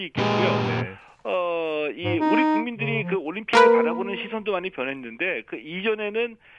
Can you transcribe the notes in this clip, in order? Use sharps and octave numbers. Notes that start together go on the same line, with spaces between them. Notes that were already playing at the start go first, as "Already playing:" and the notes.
A#2 G#3 G4 B4
G#2
D#4
C#3
F3
A#3 A#4 B4